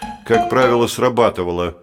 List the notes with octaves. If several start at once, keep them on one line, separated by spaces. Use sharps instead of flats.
G#5
F4
C4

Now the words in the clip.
как правило, срабатывало.